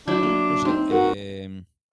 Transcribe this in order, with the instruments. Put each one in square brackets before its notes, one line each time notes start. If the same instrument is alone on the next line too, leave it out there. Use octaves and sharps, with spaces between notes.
[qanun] F#3 E4 [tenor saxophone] D4
[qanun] A#3
[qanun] C4 [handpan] D#4
[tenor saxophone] F#4 [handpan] A#4